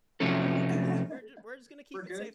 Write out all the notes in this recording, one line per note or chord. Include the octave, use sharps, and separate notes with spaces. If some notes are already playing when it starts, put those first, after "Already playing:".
C3 F3 F#3 A3 C#4 A4